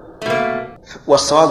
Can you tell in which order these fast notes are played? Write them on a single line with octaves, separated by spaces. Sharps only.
A3 B2 A#3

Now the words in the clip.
والصواب